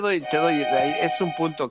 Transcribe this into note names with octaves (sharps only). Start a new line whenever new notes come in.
D#5 F#5 G5